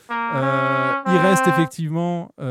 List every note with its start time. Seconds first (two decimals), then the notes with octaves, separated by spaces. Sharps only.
0.10 A#3
0.42 C#4
1.06 C4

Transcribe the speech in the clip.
Il reste effectivement